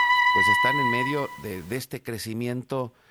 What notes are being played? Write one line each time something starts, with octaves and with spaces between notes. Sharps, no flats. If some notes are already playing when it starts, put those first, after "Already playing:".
Already playing: B5